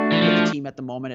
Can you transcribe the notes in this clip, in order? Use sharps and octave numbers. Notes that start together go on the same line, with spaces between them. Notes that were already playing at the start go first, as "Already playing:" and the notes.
Already playing: A3 D4 F#4
E3
F3